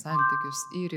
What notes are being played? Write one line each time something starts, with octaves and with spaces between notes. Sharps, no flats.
C6 D6 G6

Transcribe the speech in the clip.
santykis ir